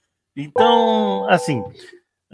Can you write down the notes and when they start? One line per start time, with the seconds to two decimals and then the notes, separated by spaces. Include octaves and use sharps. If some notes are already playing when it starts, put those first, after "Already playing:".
0.56 B4 G5 A5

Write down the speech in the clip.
Então, assim,